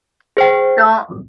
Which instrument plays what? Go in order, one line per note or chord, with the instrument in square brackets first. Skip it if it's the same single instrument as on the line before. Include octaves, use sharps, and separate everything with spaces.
[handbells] G#4 C5 G5